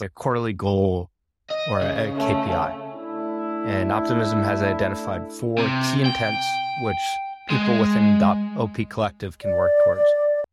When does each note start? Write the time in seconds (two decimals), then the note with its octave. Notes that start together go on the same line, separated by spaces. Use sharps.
1.50 D#5
1.81 C#3
2.14 A3 C#4
2.94 A3 D4 E4
5.58 C3
6.06 G5
7.50 G#3
9.43 D5